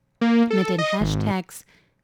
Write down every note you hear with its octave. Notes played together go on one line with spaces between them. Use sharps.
A#3
A4
D#5
G#1